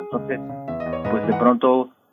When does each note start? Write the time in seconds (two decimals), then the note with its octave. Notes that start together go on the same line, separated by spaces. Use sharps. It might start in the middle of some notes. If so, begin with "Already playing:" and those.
Already playing: G#4
0.12 C#2
0.31 C#3
0.49 C#3
0.68 E2 E5
0.80 D#5
0.86 E2
0.93 C#5
1.05 G#2 B4 D#5
1.23 E3
1.32 F#5